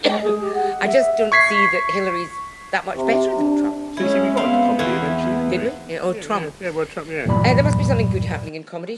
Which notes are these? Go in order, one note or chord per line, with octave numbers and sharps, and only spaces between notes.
G#3
G#4
G4
F#5
E5
C#6 G#6 B6 C7
C3
D4
G#3 C#4 E4
B3 C4 F5
E2 E4
E2 G2 A#2 F#3 D5 B5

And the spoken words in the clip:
I just don't see that Hillary's that much better than Trump. So you see, we got into comedy eventually, didn't Did we? we? Yeah, oh, Trump. Yeah, yeah, well, Trump, yeah. Uh, there must be something good happening in comedy.